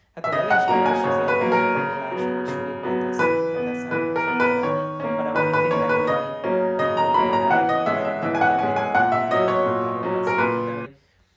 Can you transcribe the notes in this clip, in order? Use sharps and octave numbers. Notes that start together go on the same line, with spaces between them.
E5
C#3 D#5
F#5
F#3 A#3 C#4 A#5
G#5
C#3 C#5
B4
F#3 A#3 C#4
A#4
C#3
F#3 B3
C#3
F#3 B3
E3 B4
B3
E3 B4
A#4
B3
B4
D#3 C#5
A#3 C#4
D#3 B4
B4
A#3 C#4 C#5
B4
C#3 D#5
F#3 A#3 C#4
C#3 D#5
A#5
F#3 A#3 C#4 B5
A#5
E3 F#5
D#5
G#3 C#4 E5
E5
E3 E5
G#5
F#5
G#3 C#4 G#5
G#5
A#2 F#5
E5
F#3 C#4 D#5
C#5
A#2
F#3 C#4
A#4
A#2 B4